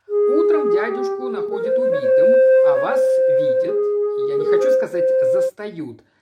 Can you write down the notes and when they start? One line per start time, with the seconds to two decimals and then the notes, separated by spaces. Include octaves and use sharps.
0.09 G#4
0.87 G4
1.18 G4
1.34 G#4
1.50 A#4
1.65 C5
1.80 C5
1.91 C#5
2.01 C5
2.73 C#5
2.88 C5
3.67 G#4
4.29 G#4
4.39 A#4
4.44 G#4
4.59 C5
4.91 C5